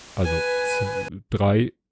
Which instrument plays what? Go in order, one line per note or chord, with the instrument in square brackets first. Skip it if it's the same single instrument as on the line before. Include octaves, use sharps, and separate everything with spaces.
[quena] B4 [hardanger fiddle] G#5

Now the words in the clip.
Also drei,